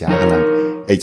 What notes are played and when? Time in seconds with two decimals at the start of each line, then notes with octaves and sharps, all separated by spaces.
0.08 F3 D#4 A#4 C#5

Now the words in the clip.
Jahre lang, äh,